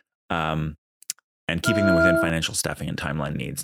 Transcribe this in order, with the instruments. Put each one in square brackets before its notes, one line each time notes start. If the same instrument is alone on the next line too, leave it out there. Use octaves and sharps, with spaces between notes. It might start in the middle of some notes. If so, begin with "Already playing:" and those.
[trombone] E4 [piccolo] F6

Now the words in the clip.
um, and keeping them within financial staffing and timeline needs.